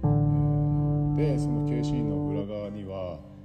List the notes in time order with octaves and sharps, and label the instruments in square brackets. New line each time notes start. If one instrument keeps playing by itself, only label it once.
[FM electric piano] A1 [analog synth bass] D3